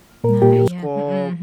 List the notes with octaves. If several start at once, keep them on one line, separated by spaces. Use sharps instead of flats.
A#2 A#4
A#2 G4